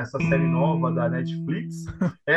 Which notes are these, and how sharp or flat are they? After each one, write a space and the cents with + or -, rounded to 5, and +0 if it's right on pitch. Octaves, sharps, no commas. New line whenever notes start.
E3 +5